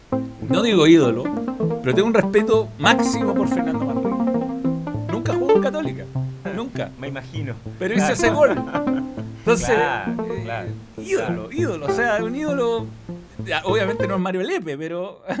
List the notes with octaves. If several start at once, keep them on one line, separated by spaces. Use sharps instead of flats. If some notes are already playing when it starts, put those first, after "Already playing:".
A2 C4
A2
C4
D4
G3
G3 C4
D4
A2 A#3
C4
E3 A3
A#3
G3 A3
G3
A3
A2
A2 A#3
C4
A#3
C4
A2 A#3
C4
A#3
C4
A2 A#3
C4
A#3
C4
A2 A#3
C4
A#3
C4
G3 A#3
C4
A#3
C4
E3 A#3
C4
A#3
E3 C4
D4
A2
E4
A2
F4
A4
G3 G4
C3
C3
G3
C3
C3
A2
A2
G3
F4
A2 E4
A2 C4
D4
A2 C4
A2
F3
F3
F3 A#3
A3
A#3
A2
A2
A2
F3
A2
A2 G4
F3
F3
A2
F3
A2
A2 A4
A#4
A2 C5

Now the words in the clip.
no digo ídolo, pero tengo un respeto máximo por Fernando Manrique. Nunca jugó en católica, nunca. Me imagino. Pero hizo Claro. ese gol. Entonces, Claro, eh, claro, ídolo, ídolo. O sea, un ídolo, obviamente no es Mario Lepe, pero,